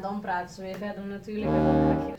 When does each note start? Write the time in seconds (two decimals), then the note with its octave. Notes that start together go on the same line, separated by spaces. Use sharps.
1.42 D#2 C#4